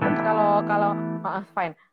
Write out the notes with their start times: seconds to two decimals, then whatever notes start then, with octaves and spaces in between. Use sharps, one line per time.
0.02 E3 A3 B3 E4 G4